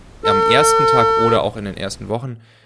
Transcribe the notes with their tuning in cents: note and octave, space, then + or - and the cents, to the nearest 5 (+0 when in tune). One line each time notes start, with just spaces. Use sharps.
A4 +40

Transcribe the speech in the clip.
am ersten Tag oder auch in den ersten Wochen